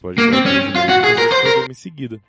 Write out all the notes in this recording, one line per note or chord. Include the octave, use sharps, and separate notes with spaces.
A#3
C4
C#4
F4
F#4
G#4
A#4
C5
A#4